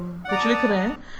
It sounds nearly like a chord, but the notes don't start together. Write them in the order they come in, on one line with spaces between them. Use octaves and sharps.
F#5 D5 A#5 D#6 A5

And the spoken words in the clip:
کچھ لکھ رہے ہیں،